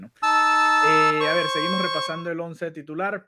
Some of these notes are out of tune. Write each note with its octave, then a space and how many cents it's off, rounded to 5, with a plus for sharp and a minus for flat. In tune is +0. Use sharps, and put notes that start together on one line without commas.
D#4 +0 A5 -10 E6 +0
C5 +20 C#6 +0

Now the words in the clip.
¿no? Eh, a ver, seguimos repasando el 11 titular.